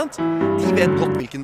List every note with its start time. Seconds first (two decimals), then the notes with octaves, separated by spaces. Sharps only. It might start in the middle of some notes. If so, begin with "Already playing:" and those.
0.18 E3 E4
0.41 G2 G3
0.63 F#2 F#3
0.86 D3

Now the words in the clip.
sant? De vet godt hvilken